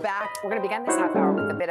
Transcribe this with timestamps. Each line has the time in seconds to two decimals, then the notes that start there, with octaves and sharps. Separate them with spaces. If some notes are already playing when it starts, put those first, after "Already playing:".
0.21 D#5 B5
0.51 C5 G5
0.87 D#4 E4 F#4 C5 C#5 F#5
1.15 G3 A3 C#4 D#4 F4
1.38 G#2 G#3 F6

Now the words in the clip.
Back, we're going to begin this half hour with a bit